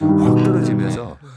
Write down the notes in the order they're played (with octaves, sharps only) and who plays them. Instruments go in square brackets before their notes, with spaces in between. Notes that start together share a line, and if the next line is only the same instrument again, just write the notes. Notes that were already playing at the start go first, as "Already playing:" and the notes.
Already playing: [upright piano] G2 D#3
G3
B2